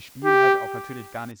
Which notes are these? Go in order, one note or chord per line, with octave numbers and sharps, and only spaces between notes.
G4